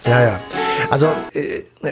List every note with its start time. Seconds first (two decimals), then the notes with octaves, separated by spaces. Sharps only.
0.05 C#3 G#3 B3
0.53 F#3 C#4 F#4 A4
1.02 B2 F#3 B3 E4 G#4